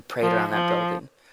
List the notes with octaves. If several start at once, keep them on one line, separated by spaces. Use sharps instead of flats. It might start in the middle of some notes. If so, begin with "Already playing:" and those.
F3
F3